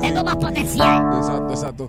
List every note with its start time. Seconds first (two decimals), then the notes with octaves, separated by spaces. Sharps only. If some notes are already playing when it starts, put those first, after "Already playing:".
Already playing: E2 E3
0.80 D3 A3 F#4